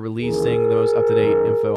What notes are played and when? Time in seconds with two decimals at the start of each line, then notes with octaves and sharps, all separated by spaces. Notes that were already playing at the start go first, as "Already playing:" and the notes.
0.21 D#2 C#3 E3 G#4 A#4
1.17 F#2 D#3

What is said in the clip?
releasing the most up to date info